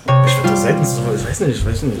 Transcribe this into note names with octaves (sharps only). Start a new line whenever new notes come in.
C3 C#5
C5
G3 F4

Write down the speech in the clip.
Ich werde doch selten so, ich weiß nicht, ich weiß nicht.